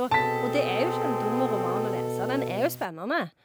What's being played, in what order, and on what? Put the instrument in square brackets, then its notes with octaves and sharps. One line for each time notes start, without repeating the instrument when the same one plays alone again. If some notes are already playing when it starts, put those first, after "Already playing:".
[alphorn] B2 [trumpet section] C4 G#4 [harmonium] A4 [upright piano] A5 B6